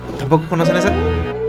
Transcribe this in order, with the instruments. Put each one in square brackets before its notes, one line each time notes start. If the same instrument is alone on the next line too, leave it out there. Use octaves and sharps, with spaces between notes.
[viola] B3 D#4
[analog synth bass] E2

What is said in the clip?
¿Tampoco conocen esa?